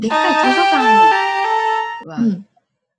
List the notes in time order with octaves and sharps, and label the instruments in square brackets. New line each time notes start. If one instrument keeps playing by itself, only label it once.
[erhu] D#4 [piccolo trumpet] A5
[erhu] G4 [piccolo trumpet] G5
[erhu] A4 [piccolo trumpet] A5
[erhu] G4 [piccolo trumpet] A#5
[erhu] A4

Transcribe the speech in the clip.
でっかい図書館はうん。